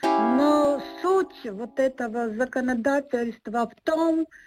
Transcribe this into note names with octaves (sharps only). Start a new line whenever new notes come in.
C#4 E4 G4 F5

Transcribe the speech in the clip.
Но суть вот этого законодательства в том,